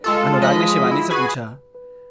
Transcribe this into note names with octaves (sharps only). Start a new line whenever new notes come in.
G#3 F4 A4
F3 G#3 D#5 B5 B6
E4
F#4 G#4 B4 G#5